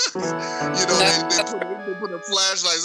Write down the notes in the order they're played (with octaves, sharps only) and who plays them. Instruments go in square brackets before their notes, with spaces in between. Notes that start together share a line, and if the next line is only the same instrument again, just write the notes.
[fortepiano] F#3
[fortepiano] E3 [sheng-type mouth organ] B3 E4 A4 C#5 F#5
[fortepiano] D3
F#3
E3
[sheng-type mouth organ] G#4 D5 G#5